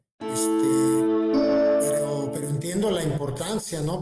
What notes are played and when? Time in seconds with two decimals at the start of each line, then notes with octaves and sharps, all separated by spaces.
0.21 A3 E4 A5
1.34 C#4 D5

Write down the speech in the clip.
este, pero, pero entiendo la importancia, ¿no?